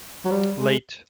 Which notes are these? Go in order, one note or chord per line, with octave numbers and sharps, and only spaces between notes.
F#3
G3
G#3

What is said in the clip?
late